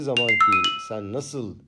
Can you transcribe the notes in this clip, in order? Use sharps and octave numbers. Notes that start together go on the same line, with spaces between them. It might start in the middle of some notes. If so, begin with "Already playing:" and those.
F7
C7
E6
D#7
F#7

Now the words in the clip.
zaman ki sen nasıl